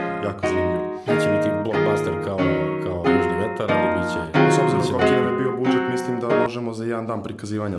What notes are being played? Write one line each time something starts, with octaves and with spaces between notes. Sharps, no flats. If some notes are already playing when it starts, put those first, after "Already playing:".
Already playing: F3 G#3 C#4 F4
G#3 D#4 F#4
D#3 A#3 D#4 G#4
D#3 A#3 F4 G#4
D#3 F#3 C#4
F#3 C4 F4 G#4
F3 A#3 D#4
D#3 F#3 C4 F4 G#4
G#3 C4 F#4
F#3 C4 F#4
F#3 A#3 D#4 G#4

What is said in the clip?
jako zanimljivo. Neće biti blockbuster kao, kao Južni vetar, ali bit će... Pa s obzirom koliki nam je bio budžet, mislim da možemo za jedan dan prikazivanja